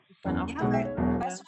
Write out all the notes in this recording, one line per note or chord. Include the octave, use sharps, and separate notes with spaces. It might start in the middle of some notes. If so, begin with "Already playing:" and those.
F#1 E2 C#3
B1 B2 G#3 F#5
E5
C#5
E1 E2 B2 F#3